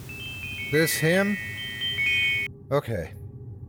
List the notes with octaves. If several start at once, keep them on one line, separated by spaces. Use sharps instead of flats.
E7
G7
E7
D#7
C#7
B6
A#6
B6
G7
G7
C#7
D#7
D#7
C#7